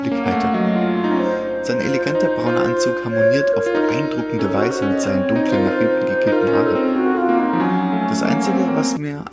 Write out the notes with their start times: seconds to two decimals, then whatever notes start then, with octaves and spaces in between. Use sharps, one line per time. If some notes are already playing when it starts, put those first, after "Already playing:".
Already playing: C#4
0.11 A#3
0.22 A#3 F#5
0.32 A3
0.54 F#3 D#5
0.76 F4
0.97 F4
1.04 D#4
1.11 C#4
1.18 D#4 C5
1.83 F4
2.15 D#4
2.46 F4 C5
2.68 C5
3.11 C#5
3.33 C#5
3.53 A#4
3.66 F4
3.75 D#4
4.39 C#4 A4
4.55 F#4
4.71 C5
4.82 C#4
4.88 D#5
5.03 C4 C#5
5.36 D#4 C#5
5.47 C5
5.52 F4
5.58 A#4
5.68 F4 C5
6.27 D#4
6.32 F4 A#4
6.47 C#4
6.54 D#4
6.64 A4
6.75 C4
6.96 C4 F#4
7.17 F4
7.29 A#3
7.39 D#4
7.53 F3
7.60 F#3 C#4
7.93 A3
8.24 A#3
8.46 C4
8.67 A#3